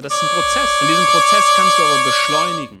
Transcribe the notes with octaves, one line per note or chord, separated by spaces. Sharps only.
C#5 D5